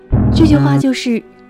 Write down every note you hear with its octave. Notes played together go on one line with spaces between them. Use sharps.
C2 G#2 B2
C#3